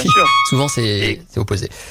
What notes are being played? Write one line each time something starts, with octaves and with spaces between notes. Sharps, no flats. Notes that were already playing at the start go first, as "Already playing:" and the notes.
D#6
C#6